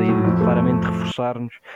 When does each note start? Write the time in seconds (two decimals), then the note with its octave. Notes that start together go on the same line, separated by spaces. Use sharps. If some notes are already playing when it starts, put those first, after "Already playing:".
Already playing: F#3
0.08 A2
0.25 F2
0.41 A3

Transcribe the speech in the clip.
a ir claramente reforçar-nos